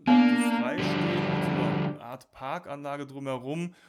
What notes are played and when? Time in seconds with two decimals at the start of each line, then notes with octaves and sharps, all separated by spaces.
0.07 A#3 B3 D4
0.79 D3 F3 G3